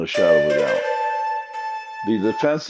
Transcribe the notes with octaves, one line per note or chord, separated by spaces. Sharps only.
D5
C5
B4
C5
D5
A5
A5
A5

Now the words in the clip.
a shadow of a doubt. The defense